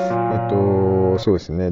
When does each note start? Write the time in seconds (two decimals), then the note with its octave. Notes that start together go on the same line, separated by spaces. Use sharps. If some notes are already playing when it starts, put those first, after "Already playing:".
Already playing: F#3 F4
0.10 A#2
0.31 A#2